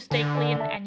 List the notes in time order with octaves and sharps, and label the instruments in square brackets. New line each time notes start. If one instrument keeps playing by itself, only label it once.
[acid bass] D3 [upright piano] A4
[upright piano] A4 D5
E5 A5